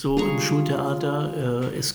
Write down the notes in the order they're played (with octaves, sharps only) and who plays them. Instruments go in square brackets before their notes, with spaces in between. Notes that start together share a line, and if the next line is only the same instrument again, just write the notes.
[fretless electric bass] D3 [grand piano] G3 G#3 [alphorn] F4 [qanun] G#4 A#5 C#6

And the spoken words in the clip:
so im Schultheater. Äh, es